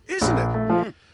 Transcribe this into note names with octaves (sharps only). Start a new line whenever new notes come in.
A#1
A3
F3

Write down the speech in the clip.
Isn't it? Mm.